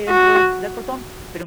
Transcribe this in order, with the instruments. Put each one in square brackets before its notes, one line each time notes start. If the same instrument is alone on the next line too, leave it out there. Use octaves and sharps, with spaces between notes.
[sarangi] F#4